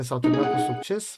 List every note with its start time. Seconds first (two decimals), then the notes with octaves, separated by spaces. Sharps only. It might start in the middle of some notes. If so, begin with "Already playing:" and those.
0.24 D#4
0.33 G#4
0.43 F#5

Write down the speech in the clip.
s-au terminat cu succes,